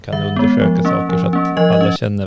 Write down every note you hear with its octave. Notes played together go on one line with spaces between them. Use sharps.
D#3 E5
G#3 B3
F3
A#3 C#4
F3
A#3 C#4
F3 D#5
D#5
C#4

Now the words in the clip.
kan undersöka saker så att alla känner